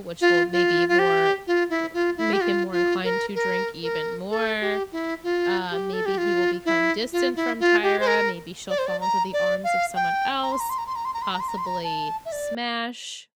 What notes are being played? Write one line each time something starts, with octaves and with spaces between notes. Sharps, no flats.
F4
F4
F4
G4
F4
E4
F4
E4
G4
F4
F4
A#4
A#4
A#4
A4
G4
E4
F4
G4
A4
G4
F4
E4
F4
E4
F4
G4
C5
A#4
D5
C5
D5
A#5
D5
F5
G5
A#5
C6
A#5
C6
A#5
C6
A#5
C6
A#5
C6
A#5
C6
A#5
C6
A#5
A5
E5
D5